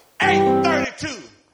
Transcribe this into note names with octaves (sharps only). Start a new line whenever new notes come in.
G2 E3 G4
C4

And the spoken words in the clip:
8:32